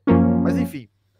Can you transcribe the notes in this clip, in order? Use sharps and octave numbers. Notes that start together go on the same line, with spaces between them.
F#2 F3 A#3 C#4